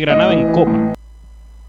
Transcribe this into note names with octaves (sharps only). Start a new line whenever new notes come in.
A2 D#5
E3
E3
A2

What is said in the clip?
Granada en Copa.